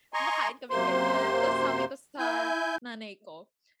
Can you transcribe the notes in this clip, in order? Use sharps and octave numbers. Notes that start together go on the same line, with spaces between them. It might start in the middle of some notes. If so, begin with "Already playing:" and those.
D#5 G#5 A#5 C6 C#6
F#2 C3 A#3 C5 C6
E4 G#5 G6